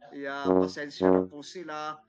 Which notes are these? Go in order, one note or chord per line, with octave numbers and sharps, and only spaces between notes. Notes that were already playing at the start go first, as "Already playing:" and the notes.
F#2
F#2